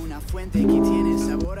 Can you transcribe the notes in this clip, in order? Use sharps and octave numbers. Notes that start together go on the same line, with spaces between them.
G#3 C#4 E4 G4